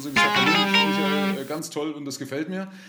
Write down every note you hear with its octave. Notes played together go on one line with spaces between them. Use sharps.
G#3 F4
G3 F#4
A4
G#4
A#4